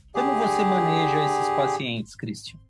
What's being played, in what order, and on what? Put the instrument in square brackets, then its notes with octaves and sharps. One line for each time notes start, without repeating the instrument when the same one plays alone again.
[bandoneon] D3 G4 G#4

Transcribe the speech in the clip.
Como você maneja esses pacientes, Christian?